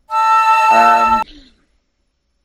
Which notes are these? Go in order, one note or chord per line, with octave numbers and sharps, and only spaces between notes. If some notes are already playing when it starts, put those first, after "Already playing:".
D#5 A5 E6